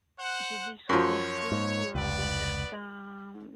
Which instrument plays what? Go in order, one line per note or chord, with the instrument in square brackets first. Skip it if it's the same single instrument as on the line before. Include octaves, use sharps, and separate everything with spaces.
[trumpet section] C5 F#5
[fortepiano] F#2 F3 [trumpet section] C#5
[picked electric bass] G#2
[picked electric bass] F1 C#2 [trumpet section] B3 B4 D5